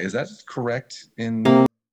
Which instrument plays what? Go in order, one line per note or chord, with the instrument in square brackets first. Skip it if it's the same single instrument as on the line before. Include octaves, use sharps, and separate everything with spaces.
[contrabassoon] C3 [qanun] A#3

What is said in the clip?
Is that correct? In,